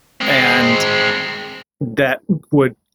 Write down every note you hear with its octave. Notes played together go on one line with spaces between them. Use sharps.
G#3 C4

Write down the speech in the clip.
And that would